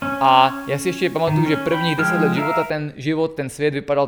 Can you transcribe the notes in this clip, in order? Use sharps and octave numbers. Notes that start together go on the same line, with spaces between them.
C#4
D#3
C#4
G5 B5
F3 G#3 G5 F6
A#4 E5 F5